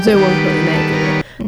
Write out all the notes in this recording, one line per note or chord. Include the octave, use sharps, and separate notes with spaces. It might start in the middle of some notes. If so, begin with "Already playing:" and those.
Already playing: G4
D#3 G3 B3
A4
A#4
C#5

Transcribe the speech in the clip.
最温和的那一个人嗯。